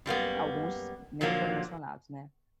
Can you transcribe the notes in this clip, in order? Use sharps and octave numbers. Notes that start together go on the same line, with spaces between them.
F#2 G3 A#3 B3
A#2 D3 F3 F#3 A#3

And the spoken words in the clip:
Alguns nem foram mencionados, né?